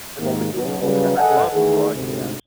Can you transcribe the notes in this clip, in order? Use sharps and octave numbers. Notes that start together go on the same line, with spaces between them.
G#2 C3 D#3 A#3
B2 D#3 F#3
C#3 F#3 G3 B4
A4 D#5 F#5 G#5
D#3 E3 A3 D#4 G#4
D2 G#2 C3